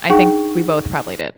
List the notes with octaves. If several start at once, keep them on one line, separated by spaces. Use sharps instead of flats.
D4 D#4 G#4 F#5 G5 C#6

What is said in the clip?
I think we both probably did.